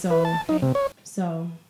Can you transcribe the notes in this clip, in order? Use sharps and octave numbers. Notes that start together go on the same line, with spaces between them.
B4
A5
D#4
C3
C#5